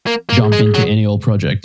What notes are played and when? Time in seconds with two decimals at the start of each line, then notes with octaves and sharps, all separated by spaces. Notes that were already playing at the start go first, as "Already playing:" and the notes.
0.07 A#3 A#4
0.30 A#3
0.41 G#4
0.52 G#3
0.75 F#3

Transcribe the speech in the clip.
jump into any old project.